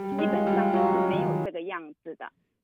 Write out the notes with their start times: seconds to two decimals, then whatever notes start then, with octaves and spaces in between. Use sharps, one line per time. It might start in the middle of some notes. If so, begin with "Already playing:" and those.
Already playing: G3
0.12 C#4
0.18 G#3
0.33 F4
0.47 G3
0.53 F4
0.73 F#3 F4
0.93 C#4
1.13 D#3